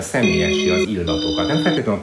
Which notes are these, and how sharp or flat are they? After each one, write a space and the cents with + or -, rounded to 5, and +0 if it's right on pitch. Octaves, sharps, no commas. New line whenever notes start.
G#3 +0 F#4 +5
D#4 -40 B4 -10